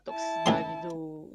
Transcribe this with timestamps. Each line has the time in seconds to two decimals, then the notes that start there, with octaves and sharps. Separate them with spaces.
0.10 E4 A5
0.46 C#2 A2 C6